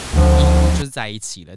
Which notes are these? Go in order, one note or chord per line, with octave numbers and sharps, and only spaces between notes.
D2 D3 F3